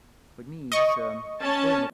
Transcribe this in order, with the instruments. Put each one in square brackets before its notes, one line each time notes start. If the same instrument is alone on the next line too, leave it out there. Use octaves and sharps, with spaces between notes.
[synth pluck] D#5 C#6
[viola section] C#4 A5